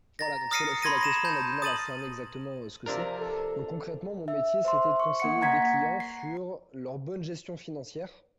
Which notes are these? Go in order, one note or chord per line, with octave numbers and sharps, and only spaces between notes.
A#5 A6 A#6
D#6 F6 A#6 C7 C#7 D#7
B5 C6 G#6 A#6 D#7
A#6 D#7 E7
A5 G6
D#6 A6 D#7 F#7
C3 F3 D4 A#4
A4
E5
C5 E5 C6
C#6
A#3 F#5 C#7
F#5 A#5 G#6 B6
C7